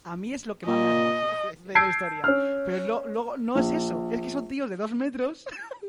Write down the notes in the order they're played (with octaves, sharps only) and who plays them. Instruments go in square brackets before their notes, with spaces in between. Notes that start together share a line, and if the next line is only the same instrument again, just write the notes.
[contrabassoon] A#2 [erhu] D#5
[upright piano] A5 E6 G6 G#6 C7 D7
C#4 F6
A#1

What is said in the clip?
A mí es lo que más me hace gracia de la historia. Pero lo- luego no es eso, es que son tíos de dos metros